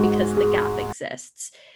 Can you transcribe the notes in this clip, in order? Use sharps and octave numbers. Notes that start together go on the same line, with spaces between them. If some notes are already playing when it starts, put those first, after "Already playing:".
Already playing: G#2 G#3 F#4 G#4
G#4